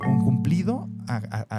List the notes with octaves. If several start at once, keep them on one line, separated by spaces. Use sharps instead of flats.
A2 F#3 A3